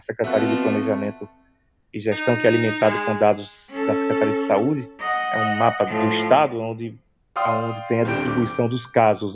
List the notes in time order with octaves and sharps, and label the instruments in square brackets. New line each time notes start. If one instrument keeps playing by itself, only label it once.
[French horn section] B2 F3 [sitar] A3 [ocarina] C4 [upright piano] E5 F#5 F#6
[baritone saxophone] D#4
G#3
[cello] C#4 A4
D#5 F#5
A2 F3
[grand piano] D5 F5 G5 C6 D#6
D#1 G3 C4 D4 G6 D7
D6